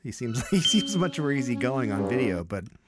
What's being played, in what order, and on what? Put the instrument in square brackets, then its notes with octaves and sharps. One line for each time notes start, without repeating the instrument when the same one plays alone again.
[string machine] E6 F#6
[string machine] C#4 [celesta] G7
[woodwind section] G2 C#3